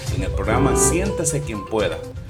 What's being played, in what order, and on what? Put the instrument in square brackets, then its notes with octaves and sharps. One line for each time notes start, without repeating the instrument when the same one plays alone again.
[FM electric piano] B4
C#5
[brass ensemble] C#3 F#3 B3 E4 G4 [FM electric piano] A4
[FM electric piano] A4
B4
A4
B4
A4
B4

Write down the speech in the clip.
en el programa Siéntese quien pueda